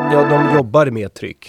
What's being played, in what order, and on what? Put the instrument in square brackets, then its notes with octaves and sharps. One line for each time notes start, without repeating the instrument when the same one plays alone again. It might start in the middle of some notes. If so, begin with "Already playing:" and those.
Already playing: [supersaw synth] D3 B3 E4 A5
A4